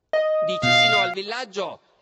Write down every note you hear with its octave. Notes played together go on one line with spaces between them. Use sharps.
D#5
B2 F5